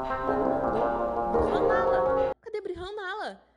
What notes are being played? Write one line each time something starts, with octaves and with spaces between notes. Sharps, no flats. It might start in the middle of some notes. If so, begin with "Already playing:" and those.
Already playing: C3 C5
C4
C2 G#4
C2
A#2
A#2
A#2
A#2
D#2 A#4
G#4
D#2 C5
A#4
F#3 C5
F#3
C#4 C5